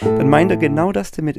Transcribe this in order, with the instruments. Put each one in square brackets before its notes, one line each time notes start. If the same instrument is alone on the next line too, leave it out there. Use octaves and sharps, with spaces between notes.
[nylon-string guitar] A2 A4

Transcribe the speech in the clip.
Dann meint er genau das damit.